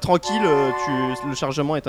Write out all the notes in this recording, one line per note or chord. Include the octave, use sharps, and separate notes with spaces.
F#4 D5 A5 C6